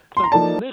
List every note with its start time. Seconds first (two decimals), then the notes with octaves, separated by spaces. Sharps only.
0.17 C6
0.24 A#5
0.32 F3 A#3 D#4 A4 D5 A5